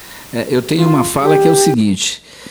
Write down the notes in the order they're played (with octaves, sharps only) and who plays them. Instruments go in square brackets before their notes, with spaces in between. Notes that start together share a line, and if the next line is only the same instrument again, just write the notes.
[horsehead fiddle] F4
G4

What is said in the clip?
É, eu tenho uma fala que é o seguinte: